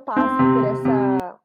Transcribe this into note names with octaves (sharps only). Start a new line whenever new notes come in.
C4
C3
C3
C3